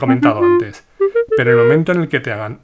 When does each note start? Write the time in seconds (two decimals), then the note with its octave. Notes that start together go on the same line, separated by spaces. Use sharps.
0.08 C4
0.22 D4
0.39 F4
1.01 G4
1.15 A#4
1.31 A4
1.46 A#4